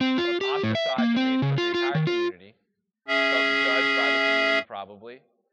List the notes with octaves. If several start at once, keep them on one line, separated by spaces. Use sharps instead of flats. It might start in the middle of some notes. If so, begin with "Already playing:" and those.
C4
F4
G4
A2
E5
A#3
C4
C#3
F4
F4
D#3
F4
C#4 G#4 E5